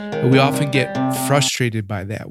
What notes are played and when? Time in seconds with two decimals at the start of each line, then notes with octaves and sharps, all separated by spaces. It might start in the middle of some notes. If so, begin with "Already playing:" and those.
Already playing: G#3
0.12 D#3
0.32 C3
0.54 G3
0.74 G3
0.95 C3
1.16 C3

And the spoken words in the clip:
We often get frustrated by that.